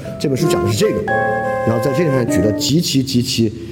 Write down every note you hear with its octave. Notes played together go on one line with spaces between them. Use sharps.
G3 E5
G3 F4
C5
A#2 C5 C#5 E5 G5 G#6
C5
D4 D#5